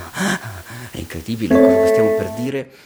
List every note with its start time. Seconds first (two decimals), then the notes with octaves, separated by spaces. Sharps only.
1.51 A3 C4 C#5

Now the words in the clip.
è incredibile, quello che stiamo per dire.